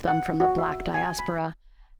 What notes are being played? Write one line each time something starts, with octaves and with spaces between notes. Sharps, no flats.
F#5
F#4
E5
G#5
B5